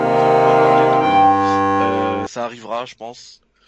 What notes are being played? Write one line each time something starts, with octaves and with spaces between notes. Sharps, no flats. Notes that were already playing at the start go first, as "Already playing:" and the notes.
Already playing: C3 D#3 A#3
G2 G5